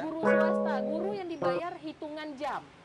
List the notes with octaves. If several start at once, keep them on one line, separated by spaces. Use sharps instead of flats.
G#3 B4 C#5
F3